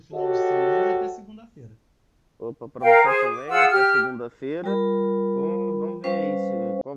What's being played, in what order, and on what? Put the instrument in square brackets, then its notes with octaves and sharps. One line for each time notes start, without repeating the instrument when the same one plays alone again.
[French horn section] F#4 G4 A4 C5 C#5 D#5
[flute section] A#4 F5 G5
G#4 C5
D6
F4 G#4 F#5 E6
G4 F6
[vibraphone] G3 F4 A#4 B5
G3 C#4 B4 C5 F5